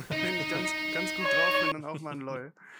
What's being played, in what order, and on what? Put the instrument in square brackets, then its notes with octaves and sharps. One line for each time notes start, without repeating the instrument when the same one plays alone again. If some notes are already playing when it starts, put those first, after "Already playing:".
[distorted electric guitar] D#4 D#5
[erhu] C#5